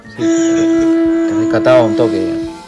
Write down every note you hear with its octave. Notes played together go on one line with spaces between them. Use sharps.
E4
E4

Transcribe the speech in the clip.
sí. Te rescataba un toque, digamos.